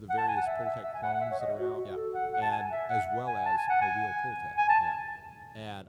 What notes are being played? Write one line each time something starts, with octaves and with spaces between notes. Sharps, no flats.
F#5
A5
G#5
F#5
E5
E5
E5
G#5
F#5
F#5
E5
C#5
D#5
F#4
F#4
A4
F#5
F#5
A5
G#5
E5
F#5
F#5
G#5
A5
G#5
F#5
G#5
G#5
A5